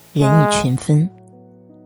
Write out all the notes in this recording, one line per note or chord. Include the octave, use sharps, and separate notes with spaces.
G#3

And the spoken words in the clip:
人以群分。